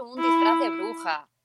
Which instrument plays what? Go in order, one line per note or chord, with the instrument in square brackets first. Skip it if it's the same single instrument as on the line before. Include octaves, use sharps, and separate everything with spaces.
[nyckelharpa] E4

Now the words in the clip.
un disfraz de bruja.